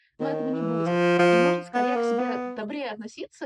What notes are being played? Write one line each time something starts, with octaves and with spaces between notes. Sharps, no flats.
D#3
E3
F3
F3
B3
A#3
B3